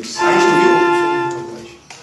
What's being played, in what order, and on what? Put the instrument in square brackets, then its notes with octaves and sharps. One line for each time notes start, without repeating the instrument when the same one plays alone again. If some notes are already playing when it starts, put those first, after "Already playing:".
[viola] F4 A5